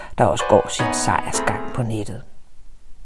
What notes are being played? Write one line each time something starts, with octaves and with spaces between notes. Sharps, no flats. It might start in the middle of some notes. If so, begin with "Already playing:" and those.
B4 C5 D5 F#5 G#5 C#6
A#1 B3 D#4 C#5 F#5 G#5
E2 A3 C4 G#4 A#5 B5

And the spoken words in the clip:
der også går sin sejrsgang på nettet.